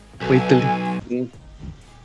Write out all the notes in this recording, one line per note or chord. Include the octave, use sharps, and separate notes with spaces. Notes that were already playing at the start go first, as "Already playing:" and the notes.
B1 B2 A4 G#5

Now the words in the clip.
Quatley. Sí.